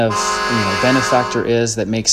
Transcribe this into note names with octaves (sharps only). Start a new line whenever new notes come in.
F#3 G#3 C4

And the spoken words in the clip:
of you know benefactor is that makes